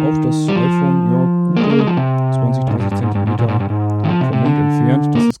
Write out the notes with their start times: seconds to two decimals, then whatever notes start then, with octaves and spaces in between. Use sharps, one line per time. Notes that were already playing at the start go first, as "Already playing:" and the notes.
Already playing: D#3
0.48 G3
0.55 F3
1.57 A#3
1.61 G#3
1.70 A#3
1.79 G#3
1.87 F3
1.97 C3
2.68 G#2
2.80 G2
2.91 G2
3.03 G#2
3.15 G2
3.27 G#2
3.39 A#2
3.48 G#2
3.60 G2
3.70 G#2
4.04 D#3
4.08 F3
4.21 C3
4.33 C3
4.45 D3
5.15 A#3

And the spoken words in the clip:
auch das iPhone, ja, gute 20, 30 Zentimeter vom Mund entfernt. Das ist